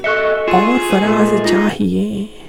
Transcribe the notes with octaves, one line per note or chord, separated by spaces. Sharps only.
A4 D#5 E5 C#6 F#6 C#7
F4 G#4 D#7 E7
A#2 G#3 A3
D#4 F4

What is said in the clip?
اور فراز چاہیے